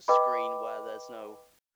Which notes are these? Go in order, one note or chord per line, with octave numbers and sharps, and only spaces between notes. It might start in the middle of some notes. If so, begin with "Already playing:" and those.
B4 D#5 G5 B5 D6